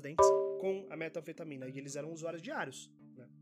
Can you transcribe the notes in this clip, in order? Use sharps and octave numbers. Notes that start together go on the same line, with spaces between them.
G4 C#5 D#5 B5 D6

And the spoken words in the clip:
dentes com a metanfetamina, e eles eram usuários diários, né?